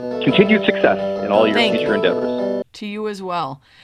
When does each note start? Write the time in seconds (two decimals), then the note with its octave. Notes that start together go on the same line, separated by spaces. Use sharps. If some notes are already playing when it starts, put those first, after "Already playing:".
Already playing: B2
0.11 A3
0.28 G2 E4
0.46 G3
0.64 G3
0.81 G2
0.99 G3
1.16 G2
1.33 B2 E4
1.51 B2
1.60 D4
1.69 A3
1.86 A3 E4
2.04 B2
2.22 B2
2.39 G3